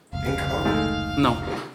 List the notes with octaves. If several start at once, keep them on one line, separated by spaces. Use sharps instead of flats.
F1 C#2 F5
D#3 G#3 A3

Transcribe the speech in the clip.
Calor, güey. No.